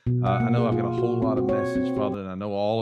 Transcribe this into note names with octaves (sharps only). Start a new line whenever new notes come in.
B2
F#5
A#3
G#4
F4
F#4
C4
F#4
C#5
C4
G4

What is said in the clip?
Uh, I know I've got a whole lot of message, Father, and I know all